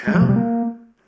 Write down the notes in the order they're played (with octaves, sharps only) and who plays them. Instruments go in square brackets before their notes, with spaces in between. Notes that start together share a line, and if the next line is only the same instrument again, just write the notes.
[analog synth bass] G#3
F3
C3
G3
A#3